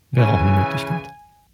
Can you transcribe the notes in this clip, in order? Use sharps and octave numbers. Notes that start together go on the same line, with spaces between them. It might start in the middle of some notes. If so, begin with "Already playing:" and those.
C#3 E3 G#5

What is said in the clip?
Wäre auch eine Möglichkeit.